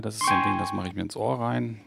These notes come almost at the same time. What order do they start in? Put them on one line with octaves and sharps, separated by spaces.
C6 C#6 G5 G#5